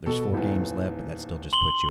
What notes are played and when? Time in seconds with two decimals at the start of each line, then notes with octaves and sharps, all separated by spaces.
0.06 B2 A4
0.34 D#1 E2
1.53 C6 F#7 G7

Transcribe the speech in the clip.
There's four games left, but that still just puts you